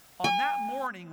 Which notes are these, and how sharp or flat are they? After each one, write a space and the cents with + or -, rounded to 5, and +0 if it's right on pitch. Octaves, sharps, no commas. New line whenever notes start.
G#5 -35